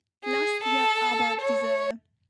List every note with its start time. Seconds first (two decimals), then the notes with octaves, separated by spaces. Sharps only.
0.24 G#4
0.63 A4
1.41 C#5